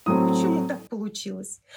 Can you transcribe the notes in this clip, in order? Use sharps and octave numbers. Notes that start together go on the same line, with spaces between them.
A2 F#3 A3 C4 D#6